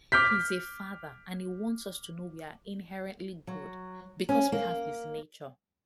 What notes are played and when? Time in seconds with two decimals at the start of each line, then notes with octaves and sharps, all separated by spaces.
0.12 D6 F6 G6 B6
3.47 F#3
4.29 C#4
4.52 A#3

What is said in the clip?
He's a Father and He wants us to know we are inherently good because we have His nature.